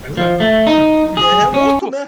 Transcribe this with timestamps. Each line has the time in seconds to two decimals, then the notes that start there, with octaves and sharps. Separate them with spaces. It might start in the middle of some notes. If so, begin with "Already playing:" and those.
0.17 F3
0.40 A3
0.67 D#4
1.17 G#4
1.54 C#4